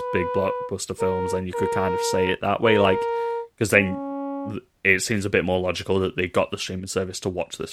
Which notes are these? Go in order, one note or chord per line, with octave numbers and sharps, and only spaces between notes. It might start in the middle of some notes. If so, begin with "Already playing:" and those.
Already playing: B4
A#4
A#4
A#4
C#4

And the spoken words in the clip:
big blockbuster films. And you could kind of say it that way, like because then it seems a bit more logical that they got the streaming service to watch this